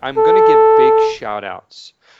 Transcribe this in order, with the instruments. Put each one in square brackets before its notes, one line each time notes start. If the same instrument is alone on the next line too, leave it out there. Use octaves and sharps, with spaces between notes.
[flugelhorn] A4